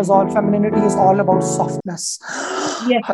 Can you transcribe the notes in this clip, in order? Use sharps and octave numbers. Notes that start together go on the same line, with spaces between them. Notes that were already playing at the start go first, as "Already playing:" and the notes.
Already playing: E3
G3 B3 E4 A4
E3
G3 B3 E4 A4
C#3
E3 A3 C#4 F#4
C#3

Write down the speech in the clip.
is all femininity is all about softness